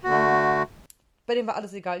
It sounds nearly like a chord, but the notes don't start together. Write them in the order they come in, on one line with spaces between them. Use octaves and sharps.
F#4 D3 A3